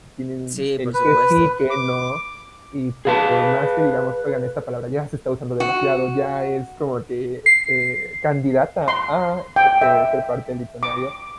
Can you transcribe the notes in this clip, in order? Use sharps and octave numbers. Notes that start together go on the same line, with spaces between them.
B4
D6
G#4 B4 F5 A5
F#4
C7
C6
G5
E5
D6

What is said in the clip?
tienen sí, el por que sí, que no, y por más que digamos, oigan, esta palabra ya se está usando demasiado, ya es como que eh, candidata a ser parte del diccionario,